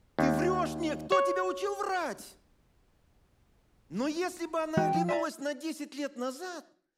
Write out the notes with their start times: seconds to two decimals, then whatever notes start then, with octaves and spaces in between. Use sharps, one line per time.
0.19 D#2
1.12 C#5
4.77 E3 G#3 F#4 G5
4.94 F3
5.09 D5 E5 G#5 A#5